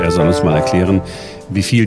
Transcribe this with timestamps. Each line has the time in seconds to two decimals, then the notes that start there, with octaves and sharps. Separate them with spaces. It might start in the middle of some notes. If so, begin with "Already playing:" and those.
Already playing: A4
0.19 D3
0.51 C3